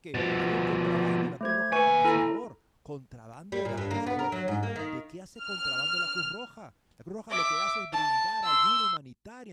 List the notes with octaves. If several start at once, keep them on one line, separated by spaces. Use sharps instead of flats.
B2 F3 A6
A3 C5 G#6
D#2 B4 E5 G#5 C#6
E4 A4 A#5
G3
A#2
G2
A#3
B3
A#4
F#3
G#2
A#3
D#3
F6
E5 D6
A5
C6 E6